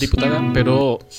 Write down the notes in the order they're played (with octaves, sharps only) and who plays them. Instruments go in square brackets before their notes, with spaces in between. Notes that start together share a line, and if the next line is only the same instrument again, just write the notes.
[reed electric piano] C3 [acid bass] B3
[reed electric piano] A2
B2
A2